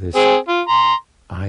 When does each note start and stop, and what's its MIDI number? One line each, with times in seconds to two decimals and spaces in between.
0.16 0.35 60
0.16 0.35 68
0.48 0.61 65
0.68 0.94 82
0.68 0.94 84